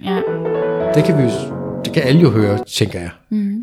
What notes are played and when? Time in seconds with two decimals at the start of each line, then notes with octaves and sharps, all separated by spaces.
0.07 G4
0.17 A4
0.27 E3 B4
0.45 B3 A4
0.54 C#5
0.62 E3 B4
0.80 F#2 E4
0.97 G3
1.15 B3
1.33 C#3
1.50 F#1
1.68 F#1
1.85 F#1
2.03 F#1
2.21 F#1
2.39 B3 F#4